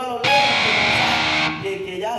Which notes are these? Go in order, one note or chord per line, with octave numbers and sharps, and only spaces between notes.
D#2 G#5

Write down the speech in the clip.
a lo lejos, que quizás que ya